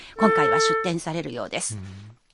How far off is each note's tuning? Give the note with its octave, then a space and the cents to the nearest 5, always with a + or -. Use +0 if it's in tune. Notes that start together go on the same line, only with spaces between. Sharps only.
A4 +20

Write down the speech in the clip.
今回は出展されるようです。